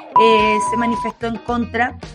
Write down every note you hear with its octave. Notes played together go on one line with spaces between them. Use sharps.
B5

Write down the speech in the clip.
eh, se manifestó en contra.